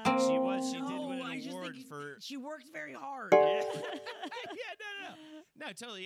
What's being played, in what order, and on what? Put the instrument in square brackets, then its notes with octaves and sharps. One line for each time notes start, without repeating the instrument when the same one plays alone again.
[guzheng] A#3 C4
[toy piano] G4 A4 D5 F#5 G#5 C6